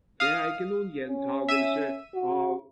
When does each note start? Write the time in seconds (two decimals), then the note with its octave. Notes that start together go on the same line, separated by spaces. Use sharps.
0.20 F5 D#6 F6
1.09 C#4
1.49 E5 E6 D#7
2.14 F#4